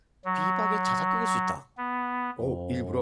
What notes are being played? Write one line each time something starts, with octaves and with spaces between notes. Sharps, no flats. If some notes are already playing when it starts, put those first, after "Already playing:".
F#3
B3